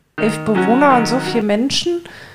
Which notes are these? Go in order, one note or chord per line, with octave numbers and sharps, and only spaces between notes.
D#3
F#3 C#4 F#4
D#3
F#4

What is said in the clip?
elf Bewohner und so viele Menschen,